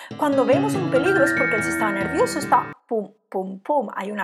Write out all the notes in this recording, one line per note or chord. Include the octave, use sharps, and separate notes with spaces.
D3
C#4
C#3
E3
E2 F6
G6
E2 A6
A#6
E3 C#7
E2
E2
E2
G3
D3